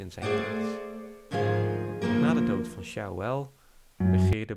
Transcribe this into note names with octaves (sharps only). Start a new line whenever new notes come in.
A3 G#4 A4 C5 D5 F#5
D2 G#2 D#3 F3 G#4 F5
D2 F3 A3 A#3 A#4
F#2